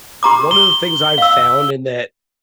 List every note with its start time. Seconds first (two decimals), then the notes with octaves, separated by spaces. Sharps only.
0.23 G4 A#5 D6
0.51 G7
1.18 F5 E6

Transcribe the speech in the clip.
One of the things I've found in that